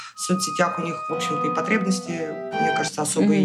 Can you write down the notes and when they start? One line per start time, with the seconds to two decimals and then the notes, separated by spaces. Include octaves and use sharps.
0.17 D#6
0.62 D#5
1.09 F3 B3
2.06 G4 E5
2.52 E3 A3 G5